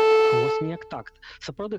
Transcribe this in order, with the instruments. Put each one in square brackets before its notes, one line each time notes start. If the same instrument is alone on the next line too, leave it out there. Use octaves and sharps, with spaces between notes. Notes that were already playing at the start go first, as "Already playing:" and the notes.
Already playing: [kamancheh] A4